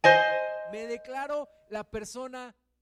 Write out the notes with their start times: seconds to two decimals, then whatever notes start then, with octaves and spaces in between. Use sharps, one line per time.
0.04 C5 D#5 G#5